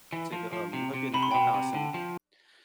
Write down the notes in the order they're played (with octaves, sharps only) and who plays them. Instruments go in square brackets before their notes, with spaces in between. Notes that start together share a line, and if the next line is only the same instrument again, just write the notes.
[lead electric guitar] E3
F3
F3
C3
C3
[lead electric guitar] C3 [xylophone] B5
[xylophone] C6
[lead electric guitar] B2 [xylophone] G5 B5
[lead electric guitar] C3
D3
F3